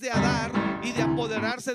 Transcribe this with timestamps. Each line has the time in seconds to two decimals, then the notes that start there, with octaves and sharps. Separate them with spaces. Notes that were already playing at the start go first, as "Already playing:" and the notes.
0.13 E1 D2 C3 G3
0.54 A1 A2 G3
0.96 D2 C3 E3
1.36 A2